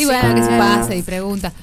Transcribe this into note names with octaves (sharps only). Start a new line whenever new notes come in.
A#2